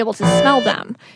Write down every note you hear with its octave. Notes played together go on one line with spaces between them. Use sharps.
A#1 D5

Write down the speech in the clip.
able to smell them